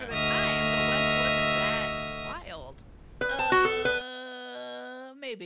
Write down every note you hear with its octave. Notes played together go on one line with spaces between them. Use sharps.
D2 F#4 D#5 E5 D#6 F6
B4
A5
F#4
A4
B4